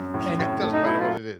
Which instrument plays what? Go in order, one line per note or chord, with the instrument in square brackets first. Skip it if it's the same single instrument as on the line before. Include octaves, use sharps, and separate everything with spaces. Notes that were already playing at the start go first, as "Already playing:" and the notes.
Already playing: [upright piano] F#2
A2
A2
A3
[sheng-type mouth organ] D#4
[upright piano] F#3 [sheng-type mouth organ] E4
[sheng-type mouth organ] F4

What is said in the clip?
And- it doesn't matter what it is.